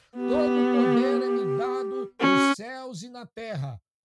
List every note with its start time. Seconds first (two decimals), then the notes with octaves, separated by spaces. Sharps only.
0.16 B3 G4
2.21 C#4 F#4